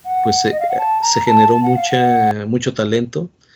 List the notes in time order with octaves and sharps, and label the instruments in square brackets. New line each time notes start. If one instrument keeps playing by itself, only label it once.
[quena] F#5
D#5
F5
F#5
A5
A#5
A5
A5
F#5
F5
F#5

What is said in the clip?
pues se, generó mucha, mucho talento,